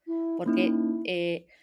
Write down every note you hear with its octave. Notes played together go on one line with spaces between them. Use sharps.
E4
A#3 C#4 D#4 E4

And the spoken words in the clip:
Porque eh,